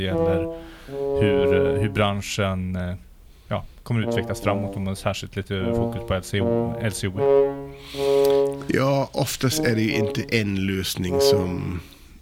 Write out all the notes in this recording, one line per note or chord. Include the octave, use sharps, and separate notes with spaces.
E3
C#3
A#2
G2
A#2
A#2
C#3
C#3
D#3
C#3
C#3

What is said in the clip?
gäller hur, eh, hur branschen eh, ja, kommer utvecklas framåt? Om man särskilt lite fokus på LCO, LCOE. Ja, oftast är det ju inte en lösning som,